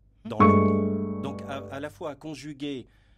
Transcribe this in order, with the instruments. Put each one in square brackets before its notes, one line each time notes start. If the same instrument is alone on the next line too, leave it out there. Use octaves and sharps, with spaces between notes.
[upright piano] G2 G#3 A3 C#6